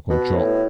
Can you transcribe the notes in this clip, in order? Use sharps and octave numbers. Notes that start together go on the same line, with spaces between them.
B2
A2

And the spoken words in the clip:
con ciò